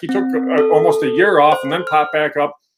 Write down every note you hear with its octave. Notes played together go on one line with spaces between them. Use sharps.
C4
A4
C5
F6